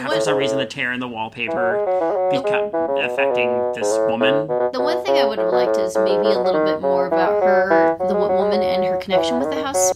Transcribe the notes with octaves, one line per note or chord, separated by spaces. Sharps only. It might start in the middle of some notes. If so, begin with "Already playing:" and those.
A2
G#2
A2
E3
F#3
G#3
F#3
E3
G#3
F#3
G#3
E3
C#3
B2
C#3
B2
G#2
A2
A2
B2
B2
B2
C#3
A2
B2
A2
A2
G#2
A2
B2
F#3
D#3
C#3
E3
G#3
F#3
E3
F#3
G#3
F#3
G#3
F#3
F#3
E3
C#3
D#3
D#3
F#3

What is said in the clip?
for some reason the tear in the wallpaper become affecting this woman The one thing I would have liked is maybe a little bit more about her, the woman, and her connection with the house.